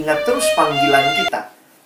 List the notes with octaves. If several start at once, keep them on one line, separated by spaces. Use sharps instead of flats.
D5
D#5
F5